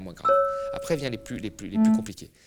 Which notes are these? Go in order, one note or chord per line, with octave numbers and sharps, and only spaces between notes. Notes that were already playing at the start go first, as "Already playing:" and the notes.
C#5 E6
A3